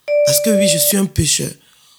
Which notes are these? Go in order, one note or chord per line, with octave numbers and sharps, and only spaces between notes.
D5